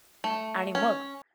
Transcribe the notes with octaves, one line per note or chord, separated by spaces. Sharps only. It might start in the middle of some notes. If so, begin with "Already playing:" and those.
A3
C#4